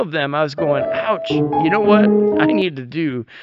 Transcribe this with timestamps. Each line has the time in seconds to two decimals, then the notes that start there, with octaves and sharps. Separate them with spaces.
0.58 D5
0.80 E5
1.30 D3
1.53 G#5
1.84 G#3
2.06 G#4
2.32 D#4